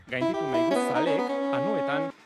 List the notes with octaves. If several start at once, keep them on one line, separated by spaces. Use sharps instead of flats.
E4
G4
E4
C#4
B3
D#4
C#4
B3
C#4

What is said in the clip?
gainditu nahi du zaleek anuetan